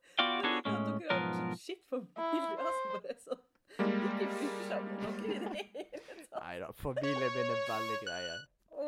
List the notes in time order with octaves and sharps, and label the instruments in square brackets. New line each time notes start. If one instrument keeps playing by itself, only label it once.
[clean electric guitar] B3 F4 F#4 D5 F5 G5
B3 D4 F#4 G#4 A4 C#5
A2 G#3 C#4
B1 G#2 F3 B3 A#4
[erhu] E4
C5
[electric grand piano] G3 G#3 A#3
[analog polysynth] C#5
F#6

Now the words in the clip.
Men jeg liker at dere har skitt familie, som bare sånn Ikke bryr seg om dere i det hele tatt. Nei da, familien min er veldig greie.